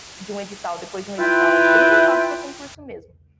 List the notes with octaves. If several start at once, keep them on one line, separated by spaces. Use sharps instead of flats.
E4 F4 B4 G5